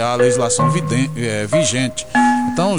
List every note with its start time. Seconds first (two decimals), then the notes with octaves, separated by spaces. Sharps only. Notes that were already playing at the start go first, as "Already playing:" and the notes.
0.19 B4
0.59 D#3
1.53 D#5
2.15 B3